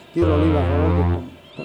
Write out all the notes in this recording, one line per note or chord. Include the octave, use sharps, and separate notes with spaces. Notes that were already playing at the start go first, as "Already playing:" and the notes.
F2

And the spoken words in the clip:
Tiro oliva a favor de Tom-